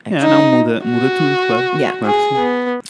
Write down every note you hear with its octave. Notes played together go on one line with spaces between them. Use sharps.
D#4
F#4
G#4
B3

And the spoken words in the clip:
É, não, muda, muda tudo, claro. Claro que sim.